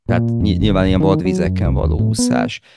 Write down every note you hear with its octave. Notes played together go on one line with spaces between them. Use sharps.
A#2
F2
G1
D1
D#3
F#3
F#2
C2
D#2
A2
B3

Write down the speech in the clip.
Tehát nyilván ilyen vadvizeken való úszás.